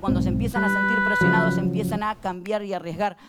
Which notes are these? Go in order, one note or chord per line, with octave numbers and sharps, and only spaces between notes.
B1 G#2 C4
G3 B4
C#3 F3 F#3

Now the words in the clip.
cuando se empiezan a sentir presionados empiezan a cambiar y arriesgar.